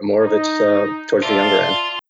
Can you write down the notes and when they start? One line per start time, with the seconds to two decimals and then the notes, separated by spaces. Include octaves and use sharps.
0.21 D#4
1.23 F4 D5 E5 A5